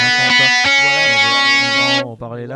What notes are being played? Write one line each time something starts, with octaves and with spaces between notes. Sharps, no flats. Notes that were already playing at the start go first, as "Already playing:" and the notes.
Already playing: B3
B3
C#4